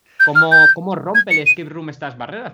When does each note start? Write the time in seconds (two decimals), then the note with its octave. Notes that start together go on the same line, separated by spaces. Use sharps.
0.20 G6
0.35 F6
0.52 G6
1.15 G#6
1.31 C#7
1.46 D#7